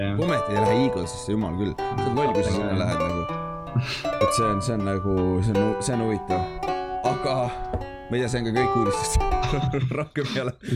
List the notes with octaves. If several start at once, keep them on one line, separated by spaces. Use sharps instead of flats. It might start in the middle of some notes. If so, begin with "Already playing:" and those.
C#5
A3 D5
A4
B2 B4
B2
B2
B2 G4
G4
A3 A4
B4
B2 C#5
D4 D5
C#5
D5
E3
C#3
D4 E5
D5
C#5
D5
C#3
D4
G3
G3 B4
G3 F#4
E2 F#4
G4
C#4 F#4
G3 F#4
B2
C#4
B2
C#4 G4
B4
E2 A4
G4
C#3 F#4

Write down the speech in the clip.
kui ometi ei lähe Eaglesisse, jumal küll. sa oled loll, kui sa sinna jah. Lähed nagu. et see on, see on nagu, see on, see on huvitav, aga ma ei tea, see on ka kõik uudistest rohkem ei ole.